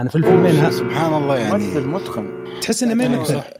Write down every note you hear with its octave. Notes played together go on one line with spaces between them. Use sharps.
C2 A#2 F#3 A3